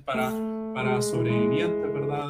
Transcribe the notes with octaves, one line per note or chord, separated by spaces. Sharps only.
A3
G#3
E3
G#3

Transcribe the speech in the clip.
para, para sobrevivientes, ¿verdad?